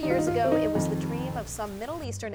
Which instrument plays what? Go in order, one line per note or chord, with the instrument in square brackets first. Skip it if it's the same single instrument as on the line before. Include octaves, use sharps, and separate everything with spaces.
[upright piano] G2 D#3 D#4
F4
D#4
F4
C4
D#4
F2 D#3